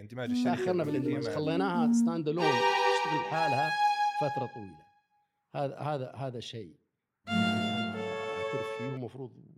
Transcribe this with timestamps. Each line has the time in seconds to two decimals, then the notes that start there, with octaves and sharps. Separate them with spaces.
0.26 B3
0.58 F#4
0.84 D4
1.04 A#4
1.42 C#4
1.73 A#3
2.41 G4 B4 G#5 A#5
3.34 G#5
7.28 G#2 F#3 A3 F5
7.93 A4 C#5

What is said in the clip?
اندماج الشركة. تأخرنا في الاندماج. خليناها stand alone تشتغل لحالها فترة طويلة. هذا هذا هذا شيء يعني أنا أعترف فيه ومفروض